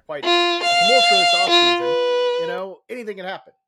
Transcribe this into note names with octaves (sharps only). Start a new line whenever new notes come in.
F4
F5
F4
B4